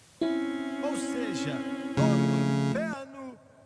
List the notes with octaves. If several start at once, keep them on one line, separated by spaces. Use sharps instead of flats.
C4 C#4 E4
C#3 F3 A3